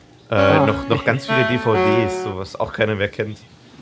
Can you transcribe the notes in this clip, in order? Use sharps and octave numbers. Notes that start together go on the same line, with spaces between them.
C#4
A3
F#3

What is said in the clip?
Äh, Ah. noch, noch ganz viele DVDs, so was auch keiner mehr kennt.